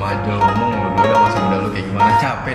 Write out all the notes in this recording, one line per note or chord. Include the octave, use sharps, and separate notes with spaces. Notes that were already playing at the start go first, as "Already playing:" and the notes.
Already playing: A#4
F3 A#3 C#4
A#4
G#4
A#4
F3 C#4
A#4
C#5
A#4
F4
D#3 C#4 G#4
C#3 F3 A#3 A#4
A#4